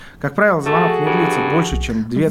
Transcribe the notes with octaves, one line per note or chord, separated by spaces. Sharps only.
A3 F#4 G#4 A4
G2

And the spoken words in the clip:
Как правило, звонок не длится больше, чем 2-3 минуты.